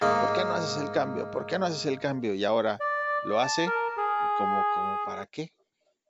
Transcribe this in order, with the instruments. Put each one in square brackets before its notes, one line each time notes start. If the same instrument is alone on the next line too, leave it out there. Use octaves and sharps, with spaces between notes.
[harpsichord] G#2 A#3 D#5
[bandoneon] D5
A5
A#4
G#4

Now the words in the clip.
¿por qué no haces el cambio? ¿Por qué no haces el cambio? Y ahora lo hace y como, como para qué?